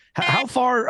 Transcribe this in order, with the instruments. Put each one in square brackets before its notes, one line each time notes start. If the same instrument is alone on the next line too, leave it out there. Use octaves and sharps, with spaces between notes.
[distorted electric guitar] F4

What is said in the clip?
How far?